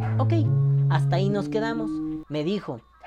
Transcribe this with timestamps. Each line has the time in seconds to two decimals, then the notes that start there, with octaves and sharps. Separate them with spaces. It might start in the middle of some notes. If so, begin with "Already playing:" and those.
Already playing: A2
0.46 C#3
1.29 D3
1.71 D#3